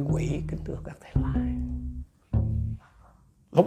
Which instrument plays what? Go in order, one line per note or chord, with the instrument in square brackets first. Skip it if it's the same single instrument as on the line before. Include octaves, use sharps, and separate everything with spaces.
[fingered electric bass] D#1 D#3
G1 C2 C#3 C4
D1 C2 B3
D1 D#2 A2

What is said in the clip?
quỷ, kính thưa các thể loại. Một,